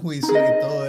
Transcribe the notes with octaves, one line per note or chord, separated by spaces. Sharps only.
D#4
G#4
D#5